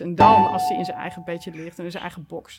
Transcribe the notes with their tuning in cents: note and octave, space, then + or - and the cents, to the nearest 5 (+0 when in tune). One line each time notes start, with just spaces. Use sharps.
F#5 -5 A5 +0